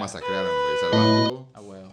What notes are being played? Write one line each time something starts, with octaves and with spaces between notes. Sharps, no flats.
B4
A2 D#5